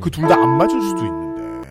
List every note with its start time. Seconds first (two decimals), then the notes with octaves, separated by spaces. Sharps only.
0.23 E4 A4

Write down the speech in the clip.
그둘 다 안 맞을 수도 있는데.